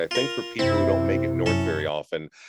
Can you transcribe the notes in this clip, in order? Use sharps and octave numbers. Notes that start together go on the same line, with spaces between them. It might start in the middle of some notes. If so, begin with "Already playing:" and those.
F4 A#4
F#2 C3 C4 E4
F#2 C#4 A4